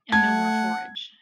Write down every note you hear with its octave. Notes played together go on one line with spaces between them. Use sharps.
A3 F#5 A5 G#6